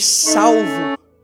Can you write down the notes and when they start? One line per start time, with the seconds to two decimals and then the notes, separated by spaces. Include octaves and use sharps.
0.25 A3 D#4
0.64 C#4